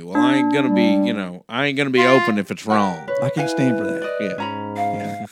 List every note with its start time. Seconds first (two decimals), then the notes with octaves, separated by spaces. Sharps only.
0.15 D4
0.67 G3
1.98 F4
2.70 G4 A#4 F#5
3.08 B4 C#5
3.37 E4 B4 F5 G#5
4.02 D5 D#5
4.38 G#2 C#4 A#5 B5
4.77 F5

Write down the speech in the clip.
Well, I ain't gonna be, you know, I ain't gonna be open if it's wrong. i can't stand for that Yeah. yeah